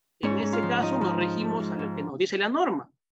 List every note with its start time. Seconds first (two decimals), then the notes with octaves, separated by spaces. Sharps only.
0.23 G#2 C#4 C#5
0.43 G#2
0.52 F4 F5
0.63 F3
0.81 F3 D#4 D#5
1.01 F3
1.21 F3
1.40 G#2
1.60 G#2
1.79 G#2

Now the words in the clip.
en ese caso nos regimos a lo que nos dice la norma.